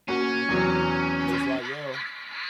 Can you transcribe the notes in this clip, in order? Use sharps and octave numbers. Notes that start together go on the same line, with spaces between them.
A#3 C#4 F#4
E2 C3 F#3